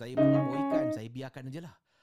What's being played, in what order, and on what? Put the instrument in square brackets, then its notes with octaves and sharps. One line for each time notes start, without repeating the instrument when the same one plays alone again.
[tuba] C#3 [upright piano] D#4
[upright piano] C#4
C#4
D#4